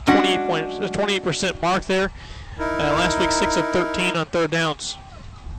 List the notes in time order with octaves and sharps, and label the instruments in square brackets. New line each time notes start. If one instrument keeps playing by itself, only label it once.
[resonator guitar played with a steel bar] G#3 C#4 D4 F#4 F#5
[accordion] D#4 E4 A#4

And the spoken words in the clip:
28 point, 28% mark there. Uh, last week, 6 of 13 on third downs.